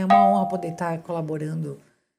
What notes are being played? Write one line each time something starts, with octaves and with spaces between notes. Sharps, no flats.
F5 G5 D#6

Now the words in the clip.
É uma honra poder estar colaborando